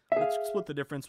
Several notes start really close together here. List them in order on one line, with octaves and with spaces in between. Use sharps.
E5 G#4 F5